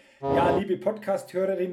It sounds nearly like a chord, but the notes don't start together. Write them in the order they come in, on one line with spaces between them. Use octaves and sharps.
C#3 E2 G2